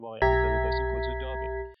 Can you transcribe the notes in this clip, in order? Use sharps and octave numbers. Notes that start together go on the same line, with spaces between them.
B1 G4 E5 A#5 G#6 B6